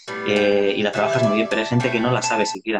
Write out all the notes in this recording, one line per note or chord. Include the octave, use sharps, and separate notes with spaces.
A2 G3 B3
G5
C#3 E3 G3 E5
E5
D5
A5
B2 A3 C#4 G5
A5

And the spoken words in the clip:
Eh, y la trabajas muy bien, pero hay gente que no la sabe siquiera.